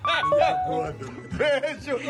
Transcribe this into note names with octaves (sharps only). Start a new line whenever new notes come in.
D6
F#6
C#6
D5
F#5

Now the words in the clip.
Beijo!